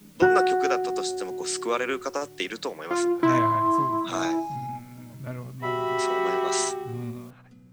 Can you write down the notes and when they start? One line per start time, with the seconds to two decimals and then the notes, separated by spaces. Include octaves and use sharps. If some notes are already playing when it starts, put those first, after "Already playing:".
0.22 F#4 F#6
2.91 F4
3.23 E4 C6
4.16 G#5
5.62 F#4 G4 E5 B5